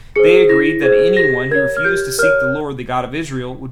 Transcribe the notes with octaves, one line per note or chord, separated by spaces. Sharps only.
G#4 C5 C#7
E4 A#6
G#4 C5 G#6
G4 A#6
A#4 C#5 G#6
F6
G4 G6
A#4 C#5 F6